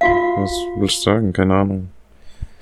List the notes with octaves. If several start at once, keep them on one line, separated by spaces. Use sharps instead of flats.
F4 F#4 F5